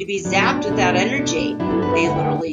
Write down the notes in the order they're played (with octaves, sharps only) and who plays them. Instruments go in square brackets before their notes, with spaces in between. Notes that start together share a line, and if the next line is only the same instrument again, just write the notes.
[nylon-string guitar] A2 F#3 B3 D4
D4
B2 A3 D4
B2 A3 D4
G2 F#3 B3 D4 E4
A4
B4
E5
E2 D3 A3 F#5
G5